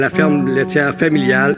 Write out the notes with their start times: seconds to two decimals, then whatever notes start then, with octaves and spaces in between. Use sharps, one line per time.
0.12 F#3
0.44 F#3
1.09 G3